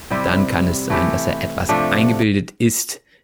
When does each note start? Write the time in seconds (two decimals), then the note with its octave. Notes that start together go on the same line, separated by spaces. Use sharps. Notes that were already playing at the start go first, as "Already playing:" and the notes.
0.10 C3 G3 C4 E4
0.90 E3 A3 E4 G4
1.69 C3 F3 A3 D4